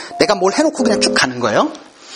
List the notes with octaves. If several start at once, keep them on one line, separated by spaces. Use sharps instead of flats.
F5
G#3 B3 G#4 C5 D5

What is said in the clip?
내가 뭘 해놓고 그냥 쭉 가는 거예요.